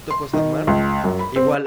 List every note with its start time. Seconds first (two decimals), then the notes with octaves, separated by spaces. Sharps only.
0.10 C6
0.34 D#3
0.67 C#2
1.04 F#2
1.19 B5
1.36 C4